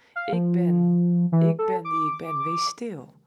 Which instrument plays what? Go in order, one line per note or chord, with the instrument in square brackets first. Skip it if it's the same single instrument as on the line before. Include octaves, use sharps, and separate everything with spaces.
[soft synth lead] F5
F3
E3
A4
D6